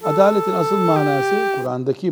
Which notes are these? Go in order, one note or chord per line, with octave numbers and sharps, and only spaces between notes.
A4
G4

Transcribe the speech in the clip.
adaletin asıl manası, Kur'an'daki